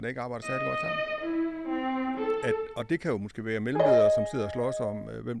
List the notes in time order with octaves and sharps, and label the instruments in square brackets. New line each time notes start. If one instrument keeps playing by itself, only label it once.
[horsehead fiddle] D#5
E4
C4
A4
[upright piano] G#4 D#5